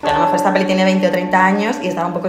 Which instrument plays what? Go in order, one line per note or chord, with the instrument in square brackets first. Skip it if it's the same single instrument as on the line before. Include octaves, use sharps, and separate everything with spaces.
[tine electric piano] D4 G#4 C#5 A5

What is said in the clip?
Que a lo mejor esta peli tiene 20 o 30 años y estaba un poco